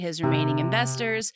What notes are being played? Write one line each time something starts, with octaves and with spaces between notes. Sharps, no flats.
C3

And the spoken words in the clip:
his remaining investors,